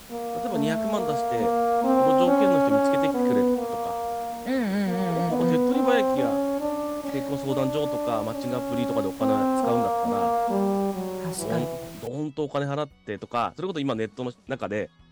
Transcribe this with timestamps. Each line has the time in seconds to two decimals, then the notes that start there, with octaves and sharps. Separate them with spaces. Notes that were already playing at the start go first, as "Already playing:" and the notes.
0.10 A#3
0.54 A3
0.97 A#3
1.40 A#3
1.84 C4
2.27 C#4
2.71 C#4
3.14 B3
3.57 A#3
4.87 A#3
5.31 B3
5.74 C4
6.17 C#4
6.61 D4
7.04 C#4
7.48 D4
8.34 C#4
9.20 C4
9.64 A#3
10.07 A#3
10.50 G3
10.94 F#3
11.37 E3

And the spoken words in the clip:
例えば200万出して、この条件の人見つけてきてくれとか、うんうんうんうん、この方が手っ取り早きが結婚相談所とかマッチングアプリとかでお金使うんだったら、確かに。、どーんとお金払ってとか、それこそ今ネットの中で